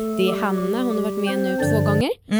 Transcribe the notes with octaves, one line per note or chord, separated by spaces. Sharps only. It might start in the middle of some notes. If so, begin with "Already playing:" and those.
Already playing: A3 A4
G3 G4
G3 G4
G3 G4
C4 C5
G2 D3 F3 D4 D5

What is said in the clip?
Det är Hanna, hon har varit med nu två gånger.